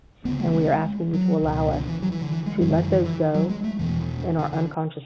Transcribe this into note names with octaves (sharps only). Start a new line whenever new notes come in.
D2 C#3 B3
A3
G#3
F#3
C#2 B2
D3
E3
F#3
E3
D3
E3
G#3
F#2 D3 F#3
E3
E3
E3
F#3
G#3
A3
E2 B2 E3
D3
D3